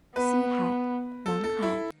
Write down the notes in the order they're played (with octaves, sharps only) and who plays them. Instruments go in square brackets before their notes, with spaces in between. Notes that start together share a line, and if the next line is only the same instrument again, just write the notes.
[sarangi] B3 [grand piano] B4
[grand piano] A4
A4
E4